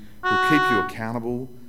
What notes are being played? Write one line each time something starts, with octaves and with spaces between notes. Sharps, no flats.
F#4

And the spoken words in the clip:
who'll keep you accountable.